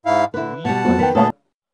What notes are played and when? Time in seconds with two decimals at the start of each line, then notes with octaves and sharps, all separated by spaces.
0.06 G#2 E4 F5
0.34 D3 E4 B4
0.65 B2 G3 F#5 A5
0.85 F2 F#3 F#4
0.99 D#3 B3 B4 G5
1.15 A#2 A3 B3 G#4 A4 A5